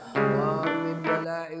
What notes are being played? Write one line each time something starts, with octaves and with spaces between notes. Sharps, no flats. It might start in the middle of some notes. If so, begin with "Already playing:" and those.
C#2 C#3 G3 G#3
E3 D4
E3 A3 D#4 E4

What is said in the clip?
wa min bala'i